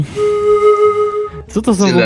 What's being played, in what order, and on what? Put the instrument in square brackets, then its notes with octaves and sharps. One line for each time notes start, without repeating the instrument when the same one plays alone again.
[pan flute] G#4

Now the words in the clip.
Co to są w Tyle.